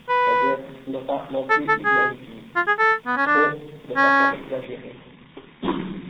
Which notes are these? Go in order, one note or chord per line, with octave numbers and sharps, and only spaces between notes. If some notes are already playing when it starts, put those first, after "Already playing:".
B4
A4
A4
G#4
F4
G#4
A4
B3
C#4
D4
C#4